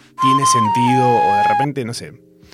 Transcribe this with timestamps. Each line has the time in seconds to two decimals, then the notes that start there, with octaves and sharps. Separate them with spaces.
0.19 C6
0.41 C6
0.65 A#5
0.88 G#5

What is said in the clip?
tiene sentido o de repente, no sé.